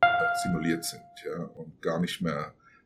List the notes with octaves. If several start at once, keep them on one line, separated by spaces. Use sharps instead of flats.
F5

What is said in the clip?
äh, simuliert sind, ja, und gar nicht mehr